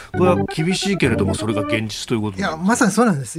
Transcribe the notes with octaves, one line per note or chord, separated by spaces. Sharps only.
G2 D3 G3 F#4 F#5
G4 G5
G4 G5
G4 G5
F#4 F#5
F#4 F#5
F#4 F#5
E4 E5
F#2 D3 G3 A#3 D#4 D#5
D4 D5
E4 E5
D#4 D#5
D4 D5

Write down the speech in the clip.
これは厳しいけれども、それが現実ということいや、まさにそうなんです。